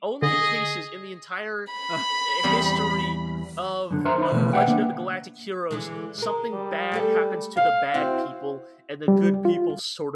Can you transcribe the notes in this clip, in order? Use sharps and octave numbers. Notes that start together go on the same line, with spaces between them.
D3 G#4 D#5
B5
E2 G3 C4
F#2 D3
A#4 C5 E5 A#5 C6
D#4 C5 B5
B2 E3 A3
B4 D5 E5 F#5 G5
D3 A#3
D3 E3 G#3
G#3 A#4
G3
A3 G#4 A4
C#4 F5
C4 E4 F#4
G3
F4